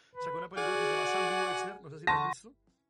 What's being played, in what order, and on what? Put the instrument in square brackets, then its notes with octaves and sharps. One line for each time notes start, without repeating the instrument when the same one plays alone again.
[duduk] B4
[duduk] F#4 [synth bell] G#4 [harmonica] D5 F#5 G#5
[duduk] D3 [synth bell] F#5 C6 C#6 [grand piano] A5 A#6